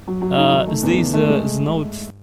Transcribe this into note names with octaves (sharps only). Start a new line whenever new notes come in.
F#3
F#3
D#4
D#3
A3
E2
E2
A3
G#3